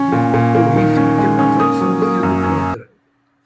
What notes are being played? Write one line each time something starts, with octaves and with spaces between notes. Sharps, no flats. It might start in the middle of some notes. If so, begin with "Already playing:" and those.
Already playing: C#4
A#2
A#2
A#3
D#3
C#4
G#3
C#4
A#3 D#6
F#3
A#3
F#2
C#4